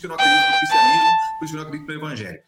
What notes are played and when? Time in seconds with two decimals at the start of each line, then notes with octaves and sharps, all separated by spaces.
0.19 G5
0.70 A5